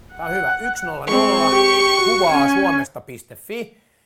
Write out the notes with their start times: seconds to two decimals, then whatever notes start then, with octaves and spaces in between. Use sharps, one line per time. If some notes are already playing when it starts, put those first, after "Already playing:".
0.13 F#5
1.08 G#3 C4 C#6
1.49 G4
1.97 F#4
2.29 C#4 G#5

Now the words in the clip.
Tämä on hyvä. 100 huvaa suomesta.fi